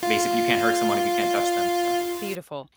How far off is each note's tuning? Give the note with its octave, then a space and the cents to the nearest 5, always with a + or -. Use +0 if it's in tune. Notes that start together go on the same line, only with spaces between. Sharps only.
F4 +0